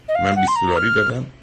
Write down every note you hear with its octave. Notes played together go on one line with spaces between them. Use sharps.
D#5
F5
F#5
C6
A#5
F6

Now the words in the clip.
من 20 دلاری دادم